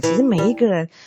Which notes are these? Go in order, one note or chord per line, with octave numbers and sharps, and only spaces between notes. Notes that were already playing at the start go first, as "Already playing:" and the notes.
E3
G3